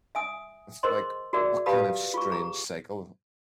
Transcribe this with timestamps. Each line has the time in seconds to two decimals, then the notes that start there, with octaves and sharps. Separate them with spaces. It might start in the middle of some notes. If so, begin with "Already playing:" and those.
0.15 E5 G#5 D#6
0.83 G#4 A#4 C5 D#5 C6
1.33 F#4 G#4 A#4 D5 E5
1.66 G4 B4 F5 A5 B5 D#6
2.14 F4 G#4 C#6
2.30 G#4 A#5